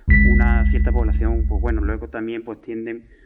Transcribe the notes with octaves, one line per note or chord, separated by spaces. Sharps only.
G1 C#2 B6